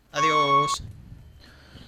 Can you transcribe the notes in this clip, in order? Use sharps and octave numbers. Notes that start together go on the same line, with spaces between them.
C#6